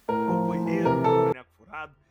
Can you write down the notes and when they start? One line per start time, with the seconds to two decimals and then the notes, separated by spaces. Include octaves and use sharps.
0.08 A2 A#4
0.28 F3
0.47 A2
0.65 E3
0.85 C3 A#4
1.04 E3 A4